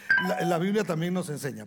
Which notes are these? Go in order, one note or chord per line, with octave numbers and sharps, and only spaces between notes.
G6
B5
F#5